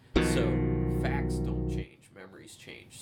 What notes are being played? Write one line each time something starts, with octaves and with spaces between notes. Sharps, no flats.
B1 B2 D#3 F3